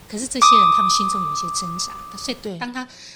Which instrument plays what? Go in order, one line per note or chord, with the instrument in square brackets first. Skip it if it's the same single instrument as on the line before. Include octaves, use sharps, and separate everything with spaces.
[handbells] D6 D#6